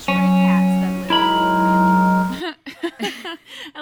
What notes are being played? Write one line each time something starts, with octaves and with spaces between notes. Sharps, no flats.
F#3 C#4
G#3 D#4 E4 A#4 B5